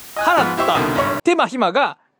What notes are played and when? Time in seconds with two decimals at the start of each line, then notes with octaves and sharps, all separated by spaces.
0.16 D#5 G#5 F#6
0.37 G#2 F3 B3 F4
0.57 E4 G4 C5 E5 C#6
0.75 C2 B2 D3 D#3
0.95 G#1 G2 C#5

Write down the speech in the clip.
払った手間暇が